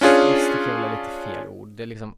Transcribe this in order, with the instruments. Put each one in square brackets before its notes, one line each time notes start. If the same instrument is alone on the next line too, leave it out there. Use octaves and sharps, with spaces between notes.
[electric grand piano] C#4 D4 F4 G#4 C#5